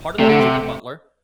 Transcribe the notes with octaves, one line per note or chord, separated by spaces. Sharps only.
C3 A3
D3
C3